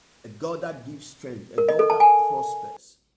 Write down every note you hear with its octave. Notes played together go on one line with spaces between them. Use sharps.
A#4
D#5
A4
A5
G#5